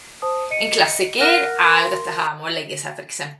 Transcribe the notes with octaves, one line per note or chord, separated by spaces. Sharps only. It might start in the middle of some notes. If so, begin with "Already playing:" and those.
C5 A5 D#6
D#5 C#7 D#7
A#4 F#5 F6 F#6 A#6
A#4 C6